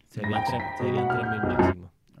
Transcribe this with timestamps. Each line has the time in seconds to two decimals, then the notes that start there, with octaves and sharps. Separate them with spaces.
0.24 A#6
0.36 G5
0.47 A#5
0.60 B6
0.79 B2
0.97 F#5
1.10 F6
1.23 G6
1.43 B1
1.59 F#2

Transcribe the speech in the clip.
Serían, serían 3 mil máximo.